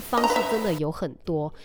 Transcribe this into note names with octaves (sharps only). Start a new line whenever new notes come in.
D#5
A#5
B4
E5